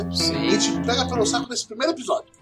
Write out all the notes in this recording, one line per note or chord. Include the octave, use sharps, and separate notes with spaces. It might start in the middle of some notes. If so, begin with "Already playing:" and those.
Already playing: F2
E3 E4
C#3 E3
A3 A4
F2
C#3 E3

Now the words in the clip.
A Sim. gente pega pelo saco nesse primeiro episódio.